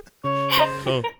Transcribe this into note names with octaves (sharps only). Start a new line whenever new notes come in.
C#3 C#5
C5